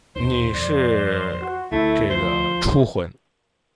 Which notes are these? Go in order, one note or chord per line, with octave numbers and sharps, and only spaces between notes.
D#2 B2 C5
F2 D5
F#4
D2 A3 E4
F3 C5